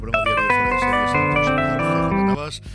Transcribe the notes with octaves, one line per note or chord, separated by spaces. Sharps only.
E5
D5
C5
B3 B4
C5
B3
D5
D3 C5
D5
C4
E5
E3 D5
G3